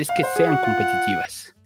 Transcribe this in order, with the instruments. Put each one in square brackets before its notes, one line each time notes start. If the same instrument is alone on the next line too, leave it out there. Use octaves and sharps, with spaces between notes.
[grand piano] F5 [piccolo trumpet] F#5
[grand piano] C5
G#4
F#4
F4